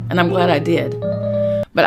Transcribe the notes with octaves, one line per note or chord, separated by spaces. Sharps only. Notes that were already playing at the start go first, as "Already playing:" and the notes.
Already playing: A#2 F#3
F#4
G4
G#4
A2 F3 G#3 D5
D#5
D5
D5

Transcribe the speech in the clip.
and I'm glad I did. But